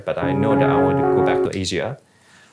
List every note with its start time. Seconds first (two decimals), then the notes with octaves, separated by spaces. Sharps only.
0.22 C#3
0.50 C#3
0.77 C#3
1.03 F#4
1.30 F#4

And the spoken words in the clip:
But I know that I want to go back to Asia.